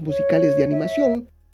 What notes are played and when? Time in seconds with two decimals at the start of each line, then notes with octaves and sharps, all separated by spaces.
0.09 C#5
0.71 E5